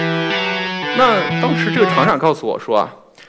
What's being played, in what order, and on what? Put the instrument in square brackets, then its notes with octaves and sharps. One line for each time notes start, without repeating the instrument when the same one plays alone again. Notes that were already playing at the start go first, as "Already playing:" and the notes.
Already playing: [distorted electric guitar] E3 [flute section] G4 B4 E5 A5
[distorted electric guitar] G3
F#3
[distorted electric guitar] D3 [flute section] B4 F#5 A5
[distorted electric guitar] E3
[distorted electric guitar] F#3 [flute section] F#4 C#5 F#5 C#6
[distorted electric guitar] E3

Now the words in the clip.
那当时这个厂长告诉我说啊，